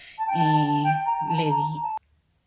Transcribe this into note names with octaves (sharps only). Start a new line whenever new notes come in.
A5
G5
A5
G5
A#5
A5
A#5
A5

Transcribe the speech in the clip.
eh, le di